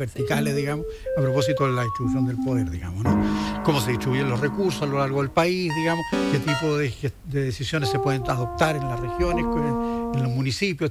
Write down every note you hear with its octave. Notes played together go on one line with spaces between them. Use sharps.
G#4
A3
A4
C5
C#6
C4
C4
G#1 D2 G#2
A#5
G3 B3 C#4
E5 A#5 F6
G4
F4
A#3